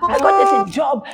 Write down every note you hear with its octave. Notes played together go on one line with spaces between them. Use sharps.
F4
A3
C5
C#4
G4